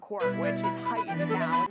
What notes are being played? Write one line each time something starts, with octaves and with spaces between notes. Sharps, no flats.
B2 G3 E4 B4
D5
B5
B5
B5
E3 B3 D4 B4 G5
D5
A4
E5
B5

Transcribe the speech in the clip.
court, which is heightened now with